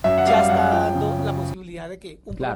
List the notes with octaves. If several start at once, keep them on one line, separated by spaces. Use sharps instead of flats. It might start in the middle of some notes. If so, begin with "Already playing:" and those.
F#2 E5
F#5
G3 F5
F#2 F#5
F3 G5
C#3
C#3